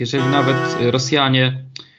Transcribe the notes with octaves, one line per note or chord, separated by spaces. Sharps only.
E3 F#4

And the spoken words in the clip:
Jeżeli nawet Rosjanie